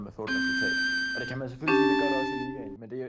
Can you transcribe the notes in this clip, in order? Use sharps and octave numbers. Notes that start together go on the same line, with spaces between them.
C4 G6
C#4 D4 G4 A5